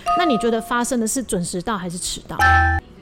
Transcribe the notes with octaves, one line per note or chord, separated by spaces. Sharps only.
F5 D#6
E2 G5 E6 G6 A6